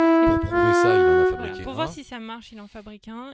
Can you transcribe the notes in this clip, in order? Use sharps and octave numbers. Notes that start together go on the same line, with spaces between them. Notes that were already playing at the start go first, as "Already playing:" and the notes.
Already playing: E4
F4
F#4